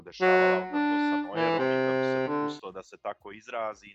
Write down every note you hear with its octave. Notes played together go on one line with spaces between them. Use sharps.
F#3
D4
E3
C3
D3